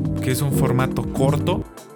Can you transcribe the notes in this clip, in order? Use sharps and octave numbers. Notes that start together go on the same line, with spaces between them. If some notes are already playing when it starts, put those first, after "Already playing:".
Already playing: G2 D#3 C4 D#4
D#3 G3 C4 F4 A#4
G2 D#3 C4 G4